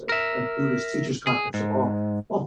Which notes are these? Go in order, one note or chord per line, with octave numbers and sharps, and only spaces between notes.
A#4 E5
G#4
G#2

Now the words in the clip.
a, a Buddhist teachers conference of all all